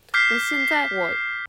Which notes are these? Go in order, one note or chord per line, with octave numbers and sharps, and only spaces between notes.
D6 F6 G6 B6 C7